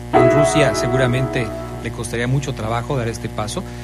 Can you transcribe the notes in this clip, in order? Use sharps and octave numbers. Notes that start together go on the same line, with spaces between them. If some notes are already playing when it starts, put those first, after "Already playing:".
D#4 E4 F#4 G#4 E5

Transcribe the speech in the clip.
En Rusia seguramente le costaría mucho trabajo dar este paso